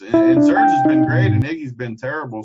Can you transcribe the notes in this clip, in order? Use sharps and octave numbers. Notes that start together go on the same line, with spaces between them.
E4
D4
G5
D#4
B2
G#2